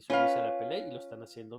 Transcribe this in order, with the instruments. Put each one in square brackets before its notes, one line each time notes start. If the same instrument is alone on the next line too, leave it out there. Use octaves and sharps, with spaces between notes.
[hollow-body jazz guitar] C#4 [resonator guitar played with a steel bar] F4 B4 F5